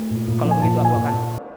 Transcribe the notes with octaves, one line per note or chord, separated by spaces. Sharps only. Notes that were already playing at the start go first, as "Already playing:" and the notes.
Already playing: A3
A#2
A#2
F3
G#5
A#2 A5
A#2
G#5
A#2
A5
A#2